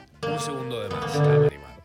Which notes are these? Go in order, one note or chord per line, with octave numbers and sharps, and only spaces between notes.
A#3
B3
A#3
D3
B2